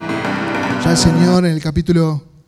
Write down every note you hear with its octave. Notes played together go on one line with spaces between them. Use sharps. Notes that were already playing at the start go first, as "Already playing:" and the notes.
Already playing: C2 G#2 E3
A2 C3
C2 G2
E3
G#2
C2 G2
F#2
G2 B2
B3
F#3
B2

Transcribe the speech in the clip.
Ya el Señor en el capítulo